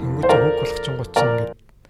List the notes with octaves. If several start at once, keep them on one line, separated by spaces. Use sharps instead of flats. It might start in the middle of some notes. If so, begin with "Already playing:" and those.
Already playing: F2 D3 G3 A#3 E4
C5
F3 A#3 D4 A4 A#4 D5
A#2 F3 A#3 A#4 D5